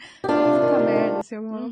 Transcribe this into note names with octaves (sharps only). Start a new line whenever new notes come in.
G4
A3 D4 F4
C3
D#3
C3
A3